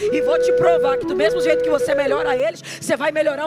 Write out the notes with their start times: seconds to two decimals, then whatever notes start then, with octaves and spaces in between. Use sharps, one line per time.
0.01 G#4
0.09 B4
1.02 E4
1.11 F#4
1.20 G#4
1.29 B4
1.79 B4
1.88 C#5
2.09 G#4
2.18 B4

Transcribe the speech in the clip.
e vou te provar que, do mesmo jeito que você melhora eles, você vai melhorar